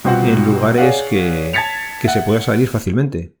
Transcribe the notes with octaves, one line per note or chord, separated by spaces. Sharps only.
C2 B2 C4 F4 F#4 F#5
G#4 C#5 D5 F5 F#5
A5 G#6 A6 B6 C#7 F7
E5 F#5